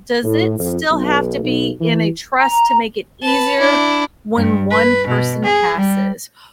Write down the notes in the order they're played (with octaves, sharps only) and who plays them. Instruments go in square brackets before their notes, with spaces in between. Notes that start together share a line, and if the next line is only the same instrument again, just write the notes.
[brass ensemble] A2
F2
B1
B1
E3
[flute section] A#5
[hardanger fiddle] B4 A5
D4 E4
[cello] G2
B4
B2
G#4
G3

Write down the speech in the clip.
does it still have to be in a trust to make it easier when one person passes?